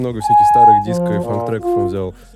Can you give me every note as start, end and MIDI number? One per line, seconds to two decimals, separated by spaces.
0.22 0.76 80
0.87 1.19 53
1.23 1.46 46
1.61 1.87 65